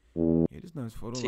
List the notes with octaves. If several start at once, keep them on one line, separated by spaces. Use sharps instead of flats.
E2